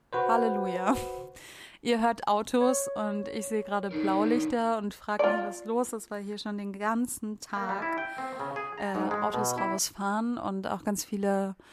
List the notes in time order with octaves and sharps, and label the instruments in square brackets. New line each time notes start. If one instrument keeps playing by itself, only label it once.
[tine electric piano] F#4 B4 C5
C#5
[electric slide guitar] D4 D#4 A#4
[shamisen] F4 D5
[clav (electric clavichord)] A#3
G3
E4
G5
C4
C#3
G#4
A#5
G#2
G#3
B2
E4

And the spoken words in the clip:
Halleluja. Ihr hört Autos und ich sehe gerade Blaulichter und frage mich, was los ist, weil hier schon den ganzen Tag äh, Autos rausfahren und auch ganz viele